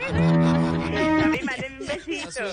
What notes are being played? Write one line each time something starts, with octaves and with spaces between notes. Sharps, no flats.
E2
D#4